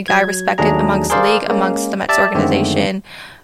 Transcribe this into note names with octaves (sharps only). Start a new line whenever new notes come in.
F#3 G#6
D#2 F#3 A3 D4 G#4 A#5
G#4 A#4 C5 D5 F5
G#3 A#3 C#4
G4 D5 E5 A5
F#2 D3 D#3 G#3 A3 C4